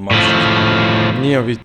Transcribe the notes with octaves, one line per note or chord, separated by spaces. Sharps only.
A2 F3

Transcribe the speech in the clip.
Макс сейчас говорит. Не, ведь